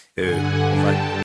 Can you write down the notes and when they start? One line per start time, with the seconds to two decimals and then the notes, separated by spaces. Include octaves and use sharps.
0.16 G2 D3 F#5 G#5
0.61 G5 A5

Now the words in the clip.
Euh, on va